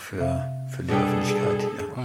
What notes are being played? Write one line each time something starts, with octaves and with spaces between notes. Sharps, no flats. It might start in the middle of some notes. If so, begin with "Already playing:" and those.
C3 E5 F5
B2 G3 D4 G#4 A4 G5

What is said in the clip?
für, für die Öffentlichkeit hier. Ah